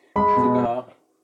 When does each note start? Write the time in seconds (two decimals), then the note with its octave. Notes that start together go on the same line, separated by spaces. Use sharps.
0.16 G#3 B5
0.37 B2